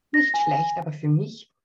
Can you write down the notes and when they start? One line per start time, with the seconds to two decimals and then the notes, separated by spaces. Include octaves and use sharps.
0.14 A#6
0.34 G#5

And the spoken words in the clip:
Nicht schlecht, aber für mich,